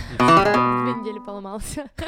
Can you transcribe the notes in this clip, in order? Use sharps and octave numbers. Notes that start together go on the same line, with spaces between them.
B2
E3
G3
G#3
B2